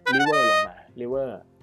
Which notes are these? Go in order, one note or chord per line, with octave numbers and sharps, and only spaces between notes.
B4
G5
F#5
A5
D#5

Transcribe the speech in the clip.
liver ลงมา liver